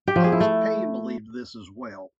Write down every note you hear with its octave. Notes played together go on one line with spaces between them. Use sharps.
G4
F3
G#4
E4
A3